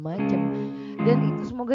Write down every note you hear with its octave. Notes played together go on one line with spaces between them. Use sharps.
C#3 G#3 C#4 G#4
D#3 G#3 C#4 F4